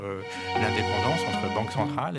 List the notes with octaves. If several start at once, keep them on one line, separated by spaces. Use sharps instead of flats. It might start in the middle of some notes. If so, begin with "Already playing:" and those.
F#2 A#4 F#5
A#3 F#4 G5
G#3
C#3 D4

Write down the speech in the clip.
euh, l'indépendance entre banque centrale